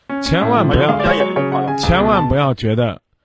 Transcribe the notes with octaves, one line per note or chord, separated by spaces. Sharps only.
C#4
C#4
A2
F3
D3
G#3 F5
D5
G#3
C#5
F#3 C#5
C#3 C#5
C#3 F#5
C#3 G#5
C#2
B2
A5